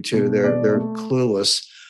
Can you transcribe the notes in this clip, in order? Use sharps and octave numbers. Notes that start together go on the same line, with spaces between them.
B2
B2 D5
A3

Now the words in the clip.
too. They're they're clueless